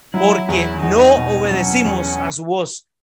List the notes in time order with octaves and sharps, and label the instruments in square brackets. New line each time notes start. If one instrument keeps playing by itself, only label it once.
[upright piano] F#3 [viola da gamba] E4
[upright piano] E2 [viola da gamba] E4
[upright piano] E2 [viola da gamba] D#4
[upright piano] B2
[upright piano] F#3 [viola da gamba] C#4
[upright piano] E2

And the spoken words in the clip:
porque no obedecimos a su voz.